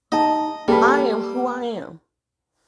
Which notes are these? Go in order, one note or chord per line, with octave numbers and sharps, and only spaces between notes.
D#4 D#5 A5
G3 A#3 A4 B4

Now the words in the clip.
I am who I am.